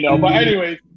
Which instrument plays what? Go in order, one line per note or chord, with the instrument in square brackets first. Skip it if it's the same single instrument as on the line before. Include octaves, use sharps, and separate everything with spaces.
[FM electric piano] E2 C#3 E3 D#4
E4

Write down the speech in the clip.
know. But anyways,